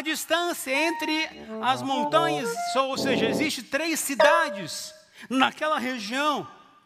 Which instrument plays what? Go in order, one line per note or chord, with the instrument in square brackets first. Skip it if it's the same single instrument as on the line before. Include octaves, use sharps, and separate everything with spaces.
[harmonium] A#5
D2
A3
B2
D4
D3
A#4
F5
[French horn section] G2 C3 F3 G#3 A3 C#4
[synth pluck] D5 D#5 A#5 D6 G6 G#6